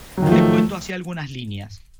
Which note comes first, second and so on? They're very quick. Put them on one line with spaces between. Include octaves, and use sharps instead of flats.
F#3 D#3 F3 A3